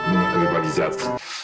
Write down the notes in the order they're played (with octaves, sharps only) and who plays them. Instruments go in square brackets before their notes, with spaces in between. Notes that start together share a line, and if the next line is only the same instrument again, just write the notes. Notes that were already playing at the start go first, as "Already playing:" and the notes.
Already playing: [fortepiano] B2 G3 [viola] A4
[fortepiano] E4
C4
G3
B2